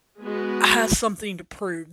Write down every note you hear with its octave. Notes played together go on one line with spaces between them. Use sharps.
G#3 B3 F#4 B4